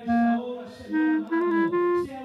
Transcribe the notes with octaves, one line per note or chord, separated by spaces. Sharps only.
A#3
D#4
E4
F4
E4
F4